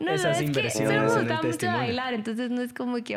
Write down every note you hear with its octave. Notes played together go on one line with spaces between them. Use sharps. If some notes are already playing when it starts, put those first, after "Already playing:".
A2
A2